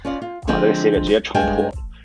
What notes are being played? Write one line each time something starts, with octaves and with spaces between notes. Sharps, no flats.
C#4 F4 D5
F4
D3 F3 G#3 C4 D4
G2 G#3 F5 G5 G#5